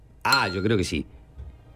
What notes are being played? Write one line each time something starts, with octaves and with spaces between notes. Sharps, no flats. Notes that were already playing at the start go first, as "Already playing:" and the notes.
F6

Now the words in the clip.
Ah, yo creo que sí.